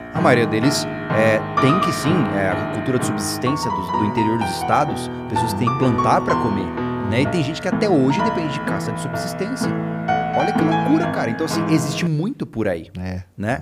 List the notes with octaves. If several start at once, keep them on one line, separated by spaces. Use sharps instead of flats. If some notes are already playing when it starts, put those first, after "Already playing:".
Already playing: A#1
G#2 D#3
A#1
G#2 D#3
A#1 D6
D#6
D6
G#2 D#3
A#1
G#2 D#3
E2 C#6
A#5
B5
B5
B2 A#5
A#5
E2 G5
F#5
G5
B2
E2 A5
D6
B2
C#6
E2 C6
B2
B1
A2 E3
A#5
B1 B5
A2 E3
B1
A2 E3
B1 F#5
F#5
G5
A2 E3
G#5
G#1
G#2 E3